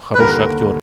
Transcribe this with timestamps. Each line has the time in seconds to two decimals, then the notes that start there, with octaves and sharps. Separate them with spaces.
0.15 B4
0.19 D#2 D3 G3 A#3 A#4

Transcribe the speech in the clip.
хорошие актеры.